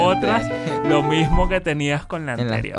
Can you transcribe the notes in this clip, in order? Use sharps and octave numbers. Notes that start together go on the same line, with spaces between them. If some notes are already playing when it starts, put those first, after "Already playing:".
Already playing: E2 B2 B3 D4
G5
E5
B4
A4
E4
G4
A4
G5
B5